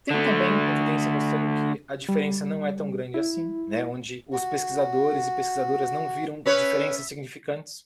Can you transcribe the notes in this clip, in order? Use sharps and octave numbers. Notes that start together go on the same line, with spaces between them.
D3 A3
G3
E4
F#4
C#4 B4 C#5 E5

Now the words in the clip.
Tem também evidência mostrando que a diferença não é tão grande assim, né? Onde os pesquisadores e pesquisadoras não viram diferenças significantes.